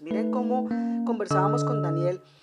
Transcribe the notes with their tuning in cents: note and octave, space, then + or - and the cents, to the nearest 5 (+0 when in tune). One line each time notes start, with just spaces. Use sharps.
A3 +0 D#4 +30 B4 +0
A#3 +0 C#4 +0
D3 -20 D#5 +0 E6 -25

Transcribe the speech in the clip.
Miren cómo conversábamos con Daniel